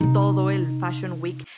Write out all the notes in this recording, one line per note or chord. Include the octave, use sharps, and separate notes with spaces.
C3 D#4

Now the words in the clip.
todo el Fashion Week